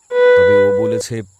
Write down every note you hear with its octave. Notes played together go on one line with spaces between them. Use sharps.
B4